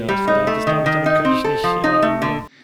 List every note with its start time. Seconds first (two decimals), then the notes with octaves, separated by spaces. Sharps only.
0.09 G3
0.27 D#4
0.47 A3
0.67 D#3
0.86 D#3
1.06 D#4
1.25 C4
1.44 A4
1.64 F3
1.84 D#4
2.02 A3
2.22 D3